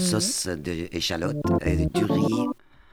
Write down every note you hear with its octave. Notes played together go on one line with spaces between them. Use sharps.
D3
F#2 E3 F3 A3 C4 F4
D#2 D#3
F3 F4 F#4
D3 F3 A3 C#4
B3 D4